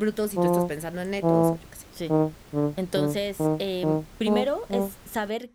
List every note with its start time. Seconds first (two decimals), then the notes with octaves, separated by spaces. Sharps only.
0.37 F3
1.23 E3
2.10 D#3
2.53 D3
2.96 D3
3.40 D#3
3.83 D#3
4.27 G#3
4.71 G3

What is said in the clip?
brutos y tú estás pensando en netos o yo qué sé. Sí. Entonces, em, primero es saber